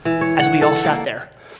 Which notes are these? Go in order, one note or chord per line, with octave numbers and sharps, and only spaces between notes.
E3
C#5
F#5
A4
A#3